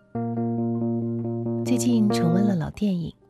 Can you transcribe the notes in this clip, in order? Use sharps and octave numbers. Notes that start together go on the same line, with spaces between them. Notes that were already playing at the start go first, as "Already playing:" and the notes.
A#2 A#3
A#2 A#3
A#2
A#2
A#2
A#2
A#2
A#2
A#2
A#2 A#3
A#2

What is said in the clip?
最近重温了老电影